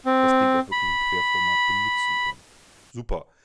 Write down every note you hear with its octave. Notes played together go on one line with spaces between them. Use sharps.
C4
B5